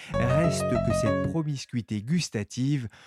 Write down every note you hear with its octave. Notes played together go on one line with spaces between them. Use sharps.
F#1 C#5
D#5
F#2 C#3 E5
D#5
F#1 E5
D#5
F#2 C#3 C#5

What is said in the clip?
Reste que cette promiscuité gustative